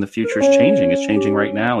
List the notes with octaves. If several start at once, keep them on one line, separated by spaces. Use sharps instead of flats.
A#4
C5
C#4 C#5
G4